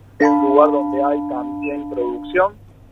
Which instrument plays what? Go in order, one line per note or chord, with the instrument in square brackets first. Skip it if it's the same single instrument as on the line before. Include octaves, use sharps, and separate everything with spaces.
[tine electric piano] D4 F5 A5 B5